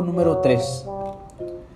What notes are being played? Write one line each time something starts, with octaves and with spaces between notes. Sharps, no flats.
F#3
G3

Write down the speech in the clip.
número 3.